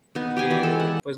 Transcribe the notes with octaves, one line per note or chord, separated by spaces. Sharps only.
B3 D#4
G4 G5 G#5
E3 D5
G#3 A4
F#5